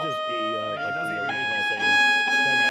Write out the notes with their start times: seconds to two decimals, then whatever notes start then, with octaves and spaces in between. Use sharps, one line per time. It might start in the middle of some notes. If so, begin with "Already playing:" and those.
Already playing: D#5
0.79 F5
1.29 G#5
1.79 G#5
2.29 G#5